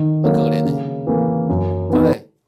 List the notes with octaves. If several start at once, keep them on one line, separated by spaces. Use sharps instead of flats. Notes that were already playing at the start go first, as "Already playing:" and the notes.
Already playing: D#3
F#3 A#3
C#3
E3 A#3
F#2
E3 B3 D#4